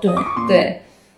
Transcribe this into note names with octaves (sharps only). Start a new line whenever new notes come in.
D#6
D6
C#6
A#2 C6